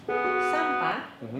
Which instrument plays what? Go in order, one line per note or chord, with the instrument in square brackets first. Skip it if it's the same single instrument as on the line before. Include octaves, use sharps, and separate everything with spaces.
[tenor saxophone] B3 [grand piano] G#4
[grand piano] F#4